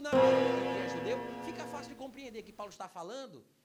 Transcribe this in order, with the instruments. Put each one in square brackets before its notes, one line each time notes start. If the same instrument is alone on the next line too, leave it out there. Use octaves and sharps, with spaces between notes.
[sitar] E2 A#2 [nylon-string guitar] C4 [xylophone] C5